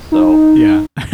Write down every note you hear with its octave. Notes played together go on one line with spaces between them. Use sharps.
D#4